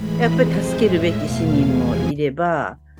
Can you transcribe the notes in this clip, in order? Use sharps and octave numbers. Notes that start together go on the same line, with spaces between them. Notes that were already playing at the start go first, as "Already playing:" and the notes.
Already playing: A2 E3 G#3 B5
F2 C3 G#3 C5
A2 G#3 E5
E2 B2 A3 F5
E2 C3 F3 G#3 G#5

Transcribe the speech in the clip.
やっぱり助けるべき市民もいれば、